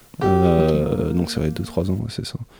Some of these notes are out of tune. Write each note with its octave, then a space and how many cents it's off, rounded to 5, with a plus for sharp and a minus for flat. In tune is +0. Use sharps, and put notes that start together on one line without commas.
G4 -25
A#3 -5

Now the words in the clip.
Donc ça va être 2-3 ans, c'est ça.